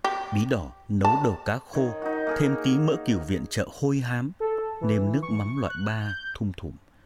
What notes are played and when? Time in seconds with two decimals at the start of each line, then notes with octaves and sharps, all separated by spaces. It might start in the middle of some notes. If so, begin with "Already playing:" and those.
0.04 G4
1.05 A5
1.73 D#3 C#5
2.02 D#4 F#4
2.27 A#3 G#4 A#4
4.40 A4
4.81 E3
5.23 C#6
5.69 F#6
6.01 G6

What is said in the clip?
bí đỏ nấu đầu cá khô, thêm tí mỡ cừu viện chợ hôi hám, nêm nước mắm loại ba thum thủm.